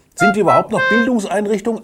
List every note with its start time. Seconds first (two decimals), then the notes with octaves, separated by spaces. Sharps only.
0.20 F5
0.48 E5
0.77 C5